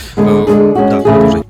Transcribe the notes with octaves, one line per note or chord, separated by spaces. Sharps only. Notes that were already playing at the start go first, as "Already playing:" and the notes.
D3 G#3 B3
D3 G#3 D4 G#4
G#3 C#4 F#4
C#3 E3 A3 E4 G#4